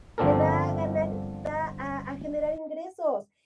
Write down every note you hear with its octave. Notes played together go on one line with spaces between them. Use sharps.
G1 F3 C4 D4 A4 A#4